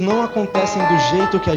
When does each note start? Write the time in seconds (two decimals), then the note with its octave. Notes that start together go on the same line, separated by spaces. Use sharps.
0.10 B4
0.55 G#3
0.80 D4
1.20 A4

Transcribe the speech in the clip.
não acontecem do jeito que a